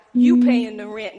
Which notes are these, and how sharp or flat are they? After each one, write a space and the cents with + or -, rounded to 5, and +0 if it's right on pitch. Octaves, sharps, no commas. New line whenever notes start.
B3 -15